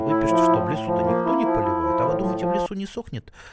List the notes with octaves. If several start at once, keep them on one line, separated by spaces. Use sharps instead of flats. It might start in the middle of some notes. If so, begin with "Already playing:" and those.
Already playing: A2
E4
F3
A2
A2
F3
A#3
E4
F3
E4
F3
A2
F3
F3